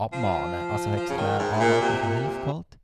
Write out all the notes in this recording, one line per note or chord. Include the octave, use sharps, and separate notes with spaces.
F3
F3
C#3
D#3
G#2
G#2
A#2
C3
A#2
C3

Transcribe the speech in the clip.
abmahnen. Also hat sich dann anwaltliche Hilfe geholt